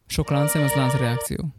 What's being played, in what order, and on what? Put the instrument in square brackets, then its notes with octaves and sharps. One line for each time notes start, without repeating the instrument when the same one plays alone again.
[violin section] A#4 D5